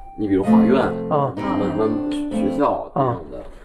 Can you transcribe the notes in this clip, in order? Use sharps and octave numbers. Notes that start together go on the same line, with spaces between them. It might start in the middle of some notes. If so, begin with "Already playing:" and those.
Already playing: G5
C3 F3 A3 C4 D#5
D3 G3 C4 D#4
D4
G2 F3 A3 C4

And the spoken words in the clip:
你比如画院啊。什么什么什么学校这样的，